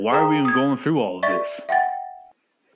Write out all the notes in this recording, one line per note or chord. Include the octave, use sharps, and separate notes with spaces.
G#4 C5 F5 G5 A#5 D#6
D#6 G#6
D5 E5 C#6 A6 B6
E5 F#5 G5 A6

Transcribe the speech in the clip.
Why are we even going through all of this?